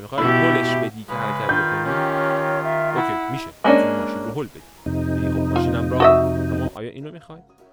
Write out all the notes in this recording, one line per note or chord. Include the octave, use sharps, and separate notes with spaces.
B2 E4 G4
C#3 G#3 B4
D#3 F4 G6
C#4 G4 C#5
E5
E4 F#5
G#3 A#3 C#4 D4
F2 C3 D#4
F4
F#4 D#5 E5